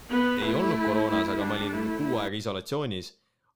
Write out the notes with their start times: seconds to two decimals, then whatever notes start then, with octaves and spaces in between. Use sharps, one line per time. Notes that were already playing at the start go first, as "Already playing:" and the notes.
0.10 B3 B4
0.43 A3 E4
1.08 A3 E4
1.41 G3 D4
1.73 A3 E4